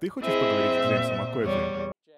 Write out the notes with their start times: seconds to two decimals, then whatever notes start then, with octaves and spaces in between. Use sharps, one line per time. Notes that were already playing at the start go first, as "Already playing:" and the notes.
0.22 C4 E4 G#4 D#5 E5
0.81 A#2
1.41 E2 G3 C#5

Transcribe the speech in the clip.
ты хочешь поговорить с Джеймсом о кофе?